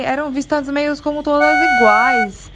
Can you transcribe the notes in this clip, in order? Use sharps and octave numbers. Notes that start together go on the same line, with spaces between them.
F#5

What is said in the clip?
eram vistas meio como todas iguais.